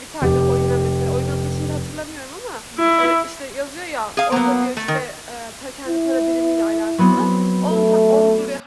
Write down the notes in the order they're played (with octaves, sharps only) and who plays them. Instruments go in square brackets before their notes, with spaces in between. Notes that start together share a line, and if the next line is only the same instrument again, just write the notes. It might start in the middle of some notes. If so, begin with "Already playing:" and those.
[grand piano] F1 G4
[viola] E4
[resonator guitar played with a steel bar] G#4 F5
[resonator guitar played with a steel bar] F#3 A#3 [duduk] B3
[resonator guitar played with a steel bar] A3
[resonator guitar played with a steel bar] D#3 [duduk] A#4
[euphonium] E4
[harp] F#3 B3 C4
[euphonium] A3